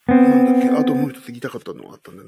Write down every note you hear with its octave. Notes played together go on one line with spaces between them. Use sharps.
B3 C4